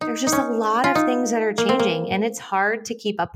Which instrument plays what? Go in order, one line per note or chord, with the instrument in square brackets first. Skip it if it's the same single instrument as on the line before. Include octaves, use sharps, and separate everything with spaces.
[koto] D#4
D#4
C#4
F4
D#4
A#3
C4
A#3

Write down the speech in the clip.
There's just a lot of things that are changing and it's hard to keep up